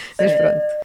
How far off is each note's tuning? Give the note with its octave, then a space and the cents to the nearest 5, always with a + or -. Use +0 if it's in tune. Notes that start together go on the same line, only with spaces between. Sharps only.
D5 +45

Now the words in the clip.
Mas Sim. pronto.